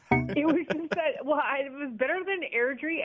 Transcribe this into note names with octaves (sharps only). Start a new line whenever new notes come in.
D#2 C3 B3 D#4 E5 C#7